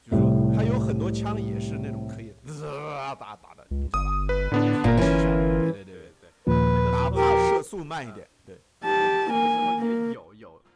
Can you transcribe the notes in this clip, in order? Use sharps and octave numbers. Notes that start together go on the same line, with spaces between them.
C2 A2 C3
C#2
G1 D#6
B4
A2 D3 B3 D4
G1 A#2 F4 A#4
E3 C#4
D#2 A#2 F3 B4
G4 A#4
G4 A5
A#3 G#5
A#3